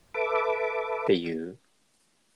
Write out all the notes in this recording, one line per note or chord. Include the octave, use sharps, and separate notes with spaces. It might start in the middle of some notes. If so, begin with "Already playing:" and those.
A4 B4 E5 D6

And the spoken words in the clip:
ていう。